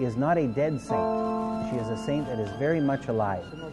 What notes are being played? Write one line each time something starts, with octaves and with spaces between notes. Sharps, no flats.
A3 F4 G5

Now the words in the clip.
is not a dead saint. She is a saint that is very much alive.